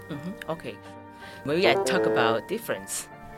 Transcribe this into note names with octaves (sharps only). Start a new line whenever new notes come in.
A#2
G3
C3
A2